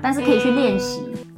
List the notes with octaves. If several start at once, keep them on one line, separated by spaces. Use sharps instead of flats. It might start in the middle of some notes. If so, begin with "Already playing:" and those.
B3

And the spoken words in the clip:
但是可以去练习。